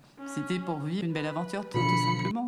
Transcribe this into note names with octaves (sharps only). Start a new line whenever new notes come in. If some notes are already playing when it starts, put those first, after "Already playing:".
C#4
B4
B2 D3 F3 B5 C#7